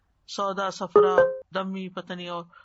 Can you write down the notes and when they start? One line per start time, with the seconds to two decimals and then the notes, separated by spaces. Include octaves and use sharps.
0.96 G#4
1.18 C5